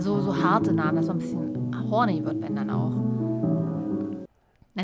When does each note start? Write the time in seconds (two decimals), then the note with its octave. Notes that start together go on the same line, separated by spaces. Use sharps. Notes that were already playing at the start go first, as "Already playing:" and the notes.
Already playing: D#2
0.13 C#3
0.36 E3
0.61 A2
0.84 E3
1.07 B3
1.31 B1
1.55 B2
1.78 A3
2.02 B1
2.26 A2
2.49 G#3
2.72 B2
2.96 A3
3.20 E4
3.43 A1
3.67 G#2
3.91 F#3